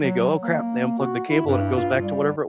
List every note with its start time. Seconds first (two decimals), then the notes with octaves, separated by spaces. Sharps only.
0.03 F#3
0.43 A#3
0.99 F#4
1.30 E4
1.46 G2
1.77 F4
1.98 G3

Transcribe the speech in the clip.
They go, "Oh crap!" They unplug the cable, and it goes back to whatever it